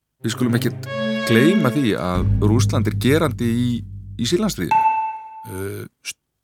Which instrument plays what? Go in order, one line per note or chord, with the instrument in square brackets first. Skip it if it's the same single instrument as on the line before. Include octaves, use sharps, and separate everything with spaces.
[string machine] G#2 C3
[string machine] A3 [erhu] C#5
[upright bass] G#1 G2
[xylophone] A5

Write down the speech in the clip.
við skulum ekkert gleima því að Rúsland er gerandi í, í sílandsriðinu uh,